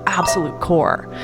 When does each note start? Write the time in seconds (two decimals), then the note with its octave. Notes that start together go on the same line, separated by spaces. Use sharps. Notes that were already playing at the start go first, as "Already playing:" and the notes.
0.08 B5
0.13 D#6
0.18 D6
0.23 A#5
0.28 E5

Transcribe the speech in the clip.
absolute core